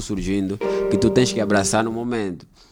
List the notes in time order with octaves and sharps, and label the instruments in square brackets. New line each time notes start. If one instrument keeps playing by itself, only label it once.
[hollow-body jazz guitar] F3 G3 G#3 G4 A#4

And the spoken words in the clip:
surgindo que tu tens que abraçar no momento.